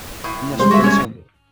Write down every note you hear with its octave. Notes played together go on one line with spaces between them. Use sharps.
A2
G3 G#3 C5
F#4 E5
C#4 C#5